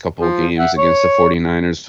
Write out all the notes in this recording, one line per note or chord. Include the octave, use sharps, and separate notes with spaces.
F3
E5 F#5
C#5